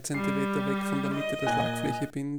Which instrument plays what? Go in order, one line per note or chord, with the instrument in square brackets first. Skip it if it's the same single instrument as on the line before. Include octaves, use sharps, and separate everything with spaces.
[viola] G3 [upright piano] C7
[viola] D#5
[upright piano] A#2 G#5 F#6